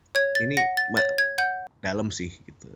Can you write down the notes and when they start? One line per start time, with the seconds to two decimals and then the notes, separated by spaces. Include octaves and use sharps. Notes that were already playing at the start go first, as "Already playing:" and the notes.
0.15 C#5 G#6
0.35 A6
0.57 F#5 A#6
0.77 A6
0.97 C#5 A6
1.18 G#6
1.38 F#5 G6